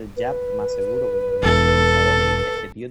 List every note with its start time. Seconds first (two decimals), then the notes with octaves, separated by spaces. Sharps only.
0.17 B4
1.43 E1 E2 E3 A4